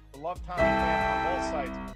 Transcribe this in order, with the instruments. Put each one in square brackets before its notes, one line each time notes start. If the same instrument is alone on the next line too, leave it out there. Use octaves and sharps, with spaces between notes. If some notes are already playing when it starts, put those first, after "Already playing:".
[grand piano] C2 E5 B6 [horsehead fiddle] A4 G5